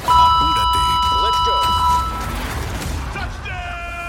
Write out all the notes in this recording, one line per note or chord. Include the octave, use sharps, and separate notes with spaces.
B5 E6